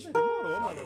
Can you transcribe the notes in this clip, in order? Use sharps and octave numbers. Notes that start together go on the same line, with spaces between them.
A#4